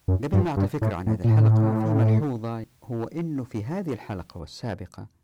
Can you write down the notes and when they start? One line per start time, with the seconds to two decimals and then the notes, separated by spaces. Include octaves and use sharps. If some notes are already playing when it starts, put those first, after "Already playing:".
0.08 F#2
0.33 G2
0.57 G2
0.81 A2
1.06 A2
1.24 A#2
1.30 A2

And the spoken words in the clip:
قبل ما أعطي فكرة عن هذه الحلقة في ملحوظة هو أنه في هذه الحلقة والسابقة